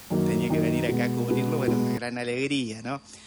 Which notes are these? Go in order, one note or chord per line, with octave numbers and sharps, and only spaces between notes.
F#2 D#3 F#3 A#3 D#4
F#2 D#3 F#3 A#3 D#4
B2 G#3 B3
B2 G#3 B3
B2 G#3 B3